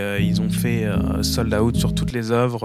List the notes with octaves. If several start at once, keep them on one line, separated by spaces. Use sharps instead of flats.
A1 A2 F3 G#3
D#2 D#3 G#3 C4
A#1 A2 E3 G#3